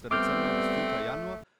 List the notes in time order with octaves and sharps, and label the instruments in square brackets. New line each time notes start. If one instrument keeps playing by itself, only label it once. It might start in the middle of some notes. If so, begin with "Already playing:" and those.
[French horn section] G3 B3 [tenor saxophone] A3 [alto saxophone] C4 [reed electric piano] D6 F6 G6